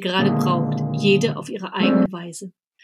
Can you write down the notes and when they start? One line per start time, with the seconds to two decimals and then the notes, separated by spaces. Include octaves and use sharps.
0.19 D#2 A#2 D3 G#3
1.80 G#3 A3 C4 D4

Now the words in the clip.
gerade braucht, jede auf ihre eigene Weise.